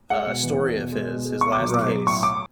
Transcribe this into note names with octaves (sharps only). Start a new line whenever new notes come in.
G#3 F#5
B2
E2
E2
B2
G#3
B2
G#3
B2 C#6
D6
F#3
B2 D6
F#3
A2 C#6
F#3 D6